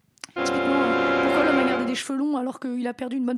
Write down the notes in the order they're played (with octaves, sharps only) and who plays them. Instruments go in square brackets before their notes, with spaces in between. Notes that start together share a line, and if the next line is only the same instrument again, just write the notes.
[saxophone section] F#2 B2 G3 C4 C#4 F4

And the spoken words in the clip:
typiquement, euh, pourquoi l'homme a gardé des cheveux longs alors qu'il a perdu une bonne